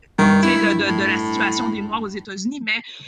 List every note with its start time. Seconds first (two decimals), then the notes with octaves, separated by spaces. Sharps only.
0.19 G2 D#3 C#6
0.43 E4
0.87 A2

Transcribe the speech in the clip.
de, de la situation des Noirs aux États-Unis, mais